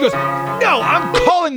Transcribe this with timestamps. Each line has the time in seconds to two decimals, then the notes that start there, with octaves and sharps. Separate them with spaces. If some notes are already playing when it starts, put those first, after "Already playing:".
Already playing: C#5
0.13 C#3 F3
0.46 F#2
0.80 C#3 F3
1.14 B4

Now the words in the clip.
goes, "No, I'm calling